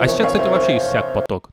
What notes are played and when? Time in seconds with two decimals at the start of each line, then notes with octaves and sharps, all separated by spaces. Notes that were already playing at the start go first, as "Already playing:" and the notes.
Already playing: E2 C3 F3 C5 E5
0.08 A#4 C#5
0.23 C#5 F5
0.38 C5 E5
0.54 C5 E5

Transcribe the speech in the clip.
А сейчас, кстати, вообще иссяк поток.